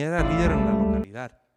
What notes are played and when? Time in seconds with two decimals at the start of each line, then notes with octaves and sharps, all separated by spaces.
0.19 A1 E4 F4 D5
0.45 C#2 G3 A3 A5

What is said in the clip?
era líder en la localidad.